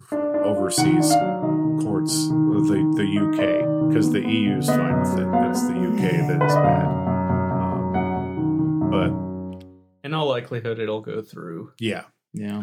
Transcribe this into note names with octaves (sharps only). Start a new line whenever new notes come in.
D4
D4
F4
D#3 F#5
D4
F5
F#3
D#3 D#5
D#3
D#3
D#3
D#3
D#3
D#3
D#3
D#4
D#4 D5
D#3
D#3
B3
B3
D3
B3 D#5
F#2
F#3
B3 F5
B3
F#3
D3
D3
D3 B4
D5
D#5
F#2 F5
F#2
F#2
F#2
F#2
F#2
F#2 F#5
F#2
D#3
D#3
F#2
F#2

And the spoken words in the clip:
overseas courts, uh, the the UK, because the EU's fine with it. It's the UK that is mad. Um, but In all likelihood, it'll go through. yeah, Yeah.